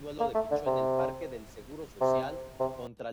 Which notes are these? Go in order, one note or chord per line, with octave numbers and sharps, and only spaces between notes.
A#3
A3
D3
C3
C3
C3